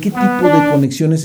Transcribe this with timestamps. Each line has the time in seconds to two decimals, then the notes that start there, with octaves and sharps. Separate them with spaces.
0.13 B3
0.42 D4